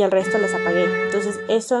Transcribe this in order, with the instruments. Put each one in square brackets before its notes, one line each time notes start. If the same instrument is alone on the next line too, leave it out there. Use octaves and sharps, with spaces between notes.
[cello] F#3 A4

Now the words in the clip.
el resto las apagué. Entonces eso